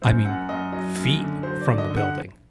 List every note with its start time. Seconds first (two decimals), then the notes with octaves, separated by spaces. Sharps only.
0.02 F#2 C5
0.25 F#2 F#5
0.49 F#2 D#5
0.72 F#3 D#5
0.96 F#2
1.20 D3
1.43 F#3 C5
1.61 D5
1.67 D3
1.78 D#5
1.91 D3
1.96 F#5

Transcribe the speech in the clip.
I mean, feet from the building.